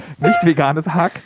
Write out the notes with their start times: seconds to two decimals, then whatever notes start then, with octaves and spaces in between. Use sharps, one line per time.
0.23 F5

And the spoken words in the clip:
nicht veganes Hack